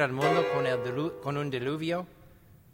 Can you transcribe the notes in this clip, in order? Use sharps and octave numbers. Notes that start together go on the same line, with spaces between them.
G4 G#4 A#4 B4 C#5 F5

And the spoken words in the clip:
el mundo con, con un diluvio,